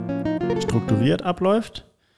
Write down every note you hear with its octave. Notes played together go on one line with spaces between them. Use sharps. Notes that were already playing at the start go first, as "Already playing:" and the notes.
Already playing: A2 F3 A#3
C#4
D#4
C#3 F#3 A#3 F4
A#4
A4
A4
F#4
C4